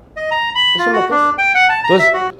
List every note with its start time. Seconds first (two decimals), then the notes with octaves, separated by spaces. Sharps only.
0.17 D#5
0.31 A#5
0.55 B5
0.78 F4
0.93 F#4
1.11 D4
1.38 G5
1.55 F#5
1.69 A5
1.84 A#5
1.99 E5
2.14 F#4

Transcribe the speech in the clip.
Eso es lo que es. Entonces,